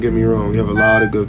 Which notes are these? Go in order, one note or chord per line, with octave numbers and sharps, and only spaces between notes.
A#1
G5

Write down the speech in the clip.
get me wrong. We have a lot of good